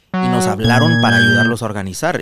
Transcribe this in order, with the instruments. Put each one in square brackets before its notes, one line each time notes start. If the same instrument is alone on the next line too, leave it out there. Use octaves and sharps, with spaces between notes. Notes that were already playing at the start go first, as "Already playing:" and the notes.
[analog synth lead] F#3
[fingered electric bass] A#2 [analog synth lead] G#6
[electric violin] G6